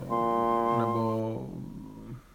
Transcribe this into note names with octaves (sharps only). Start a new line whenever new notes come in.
A#2 C6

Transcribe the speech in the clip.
nebo